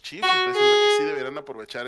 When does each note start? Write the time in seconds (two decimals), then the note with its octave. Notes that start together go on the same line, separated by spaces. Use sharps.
0.23 F#4
0.56 G#4